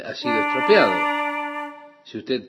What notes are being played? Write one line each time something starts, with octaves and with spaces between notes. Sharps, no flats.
D4 D5 A#5